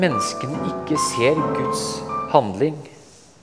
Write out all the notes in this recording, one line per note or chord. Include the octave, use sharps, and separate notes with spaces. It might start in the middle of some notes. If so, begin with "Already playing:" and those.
Already playing: A1 A2 E3 B3 D4
D6
E2 C3 F#3
C6
E1 E2 D3 A3 C4 C6
C6
D6